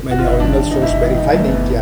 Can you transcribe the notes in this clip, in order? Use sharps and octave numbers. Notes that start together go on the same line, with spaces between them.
F#4
F4
E4
D#4
G2 D#3 D4
A2 E3 D#4
E4
E4
G2 D#3 D#4
D#4
E2 B2 A3
B3
A2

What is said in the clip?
मैंने ओरिजिनल सोर्स वेरीफाई नहीं किया